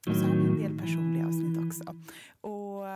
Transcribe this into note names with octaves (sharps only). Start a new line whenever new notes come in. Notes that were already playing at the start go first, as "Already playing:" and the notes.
A2 D#3 F#3
E3